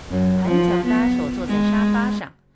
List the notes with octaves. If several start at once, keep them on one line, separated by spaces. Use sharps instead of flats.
F#2
F3
B3
G#3